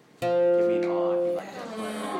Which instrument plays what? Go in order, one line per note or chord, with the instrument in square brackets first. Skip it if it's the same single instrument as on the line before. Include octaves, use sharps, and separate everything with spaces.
[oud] F3